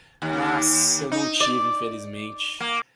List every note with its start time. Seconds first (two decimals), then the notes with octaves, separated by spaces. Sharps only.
0.22 D#2
1.12 D#4
1.40 D5
2.60 A#3